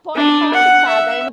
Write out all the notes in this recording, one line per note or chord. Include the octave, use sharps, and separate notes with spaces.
D4
F#5
E5